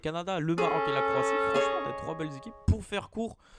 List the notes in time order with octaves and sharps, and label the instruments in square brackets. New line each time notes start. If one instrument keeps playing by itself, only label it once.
[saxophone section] C#4 A4 [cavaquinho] G#4
[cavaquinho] G#4 C#5 D#5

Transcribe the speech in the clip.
Canada, le Maroc et la Croatie. Franchement, on a trois belles équipes. Pour faire court,